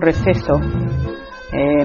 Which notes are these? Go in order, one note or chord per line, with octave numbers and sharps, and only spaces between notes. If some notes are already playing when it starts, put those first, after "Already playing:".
D#1 G#2 B2 A3
D2
B2 F3 G3 A#3
D#2 C3